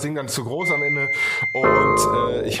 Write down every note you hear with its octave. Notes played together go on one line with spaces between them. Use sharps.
C7
G#1 A3 C#5 C6 D#6